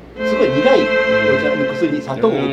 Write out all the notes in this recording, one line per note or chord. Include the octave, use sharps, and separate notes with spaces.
A3 C5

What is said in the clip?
すごい苦いお茶の薬に砂糖を加